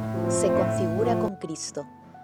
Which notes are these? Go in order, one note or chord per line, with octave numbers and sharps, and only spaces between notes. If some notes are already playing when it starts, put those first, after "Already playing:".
Already playing: A2
F3
C4
A3
C4
A2 A3
A2
F3
A3